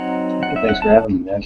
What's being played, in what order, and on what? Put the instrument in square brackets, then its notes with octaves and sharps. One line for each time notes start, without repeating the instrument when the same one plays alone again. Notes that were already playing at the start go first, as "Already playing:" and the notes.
Already playing: [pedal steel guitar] F#3 C4 D#4 F#5
F#5
E5
F#5
A5